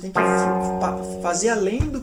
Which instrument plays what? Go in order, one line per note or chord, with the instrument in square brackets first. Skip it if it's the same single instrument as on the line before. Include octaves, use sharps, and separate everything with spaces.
[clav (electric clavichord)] F#2 F3